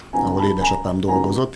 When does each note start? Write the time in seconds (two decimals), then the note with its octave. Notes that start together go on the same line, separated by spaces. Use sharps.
0.13 C#3 F#3 B3 D#4 G#5 A#5
0.38 A5 B5
0.61 G#5 A#5
1.08 C#3 F#3 B3 D#4 G#5 A#5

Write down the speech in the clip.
ahol édesapám dolgozott,